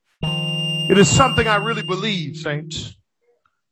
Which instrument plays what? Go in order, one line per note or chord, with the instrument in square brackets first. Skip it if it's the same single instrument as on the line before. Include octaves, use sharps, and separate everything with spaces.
[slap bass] D#3 F3 [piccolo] F7